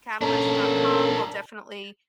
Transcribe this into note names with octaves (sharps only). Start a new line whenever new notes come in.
A#3 C#4 D4 A4 A#4